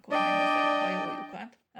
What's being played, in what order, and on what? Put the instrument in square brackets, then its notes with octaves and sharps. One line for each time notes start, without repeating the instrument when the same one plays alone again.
[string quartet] D4 G5 [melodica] D5 D#5